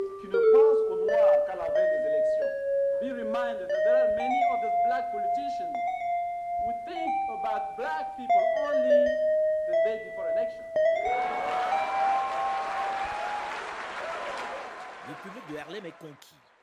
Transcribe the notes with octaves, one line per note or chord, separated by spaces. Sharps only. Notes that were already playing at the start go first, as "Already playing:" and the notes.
Already playing: G4
A#4
A4
D5
D#5
C#5
D5
D#5
G5
F#5
F5
F5
F#5
F5
F#5
G5
F5
E5
D#5
D5
D#5
D5
D#5
E5
D#5
E5
F5
F#5
G5
G5
G#5